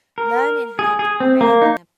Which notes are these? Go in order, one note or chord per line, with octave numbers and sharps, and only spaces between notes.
A#4
G#4
G#4
C4
A#3
D#4